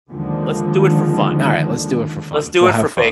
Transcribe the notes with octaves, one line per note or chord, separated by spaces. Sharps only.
D#2 D3 D#3 F3 G#3